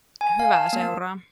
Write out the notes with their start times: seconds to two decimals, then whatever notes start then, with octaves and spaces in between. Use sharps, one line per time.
0.21 G#5
0.39 F5
0.54 A5
0.73 A#3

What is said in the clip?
Hyvää seuraa.